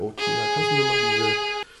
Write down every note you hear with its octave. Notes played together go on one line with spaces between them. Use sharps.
G#4